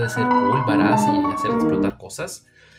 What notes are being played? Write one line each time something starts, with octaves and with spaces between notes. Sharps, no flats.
F#6
B3
B5
C6
D3
G#2
A5
D4
C#6
A#3
D#3
G2